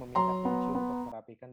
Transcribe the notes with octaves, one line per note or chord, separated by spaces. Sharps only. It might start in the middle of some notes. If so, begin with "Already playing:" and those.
F#3 A#5 C6
B3
B3